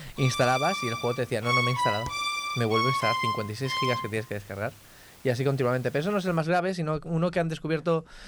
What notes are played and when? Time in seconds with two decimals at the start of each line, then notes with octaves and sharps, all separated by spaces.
0.21 D6
1.46 C#6
1.78 B5
2.10 D6
2.72 C#6
3.03 C6
3.66 C6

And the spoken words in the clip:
instalabas y el juego te decía, no, no me he instalado. Me vuelvo a instalar 56 gigas que tienes que descargar. Y así continuamente. Pero eso no es el más grave, sino uno que han descubierto